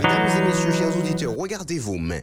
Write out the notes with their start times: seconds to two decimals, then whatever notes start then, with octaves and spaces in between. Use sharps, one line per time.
0.04 E3 F#3 D#4 F#4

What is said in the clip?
Mesdames et messieurs, chers auditeurs, regardez vos mains.